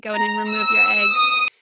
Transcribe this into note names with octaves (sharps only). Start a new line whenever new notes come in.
A#5
E6
D#6